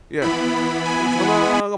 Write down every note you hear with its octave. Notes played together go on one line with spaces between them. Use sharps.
E3 B3 E4 B5
G#5
F#5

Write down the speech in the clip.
예. 지금 전화가